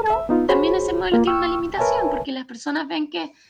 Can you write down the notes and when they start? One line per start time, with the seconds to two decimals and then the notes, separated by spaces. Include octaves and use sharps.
0.10 E5
0.29 B3 D#4 F4
0.49 F#4 G#4 C5 C#5 B5
1.12 A#3 F4
1.27 G5 C#6 E6 F6
1.78 A#4 B4 C#5 E5 G#5 A5